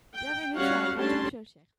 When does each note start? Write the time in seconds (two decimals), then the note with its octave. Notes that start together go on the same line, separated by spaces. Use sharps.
0.15 G5
0.55 G3 C#4 F#4 C#5 F5 F#5
0.96 G3 A3 C#4 D4 A5 C6